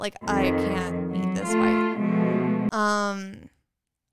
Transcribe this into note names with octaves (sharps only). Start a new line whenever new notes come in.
F2 D#3
F#3
A3 F4
B2 F3 G#3 A3